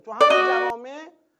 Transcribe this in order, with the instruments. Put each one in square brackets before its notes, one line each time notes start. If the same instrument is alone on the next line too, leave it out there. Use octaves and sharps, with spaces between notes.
[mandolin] D5
[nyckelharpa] F#4 [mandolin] D#5